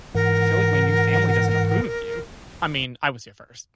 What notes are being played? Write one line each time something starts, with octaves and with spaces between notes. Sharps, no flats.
G#2 E3 A#4 F#5